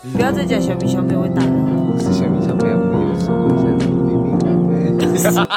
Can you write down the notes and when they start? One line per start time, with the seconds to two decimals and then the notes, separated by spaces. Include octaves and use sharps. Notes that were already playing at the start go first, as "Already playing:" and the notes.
0.15 C2
0.32 F3
0.50 C4
0.67 C3
0.85 C2
1.02 F3
1.19 C4
1.36 C3
1.54 G#1
1.71 F3
1.88 A#3
2.06 F#2
2.24 G#1
2.41 F3
2.59 A#3
2.76 F#2
2.93 C#2
3.10 F3
3.28 A#3
3.46 C3
3.63 C#2
3.80 F3
3.98 A#3
4.15 C3
4.33 A#1
4.49 F3
4.68 A#3
4.84 A#2
5.02 A#1
5.19 F3